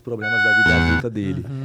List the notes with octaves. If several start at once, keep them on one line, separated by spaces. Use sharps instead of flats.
F#5
E2